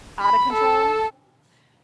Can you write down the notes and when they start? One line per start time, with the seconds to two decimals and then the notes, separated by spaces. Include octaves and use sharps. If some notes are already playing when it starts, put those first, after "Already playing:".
0.21 B5
0.53 A4